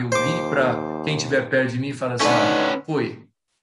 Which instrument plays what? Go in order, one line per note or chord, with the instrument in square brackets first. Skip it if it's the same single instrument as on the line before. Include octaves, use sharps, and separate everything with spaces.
[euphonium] D#2 [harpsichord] C5 D6
[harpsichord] D3 A3 [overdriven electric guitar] C#4 B4 [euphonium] D#4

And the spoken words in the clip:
eu vire para quem estiver perto de mim e fale assim, ó, foi,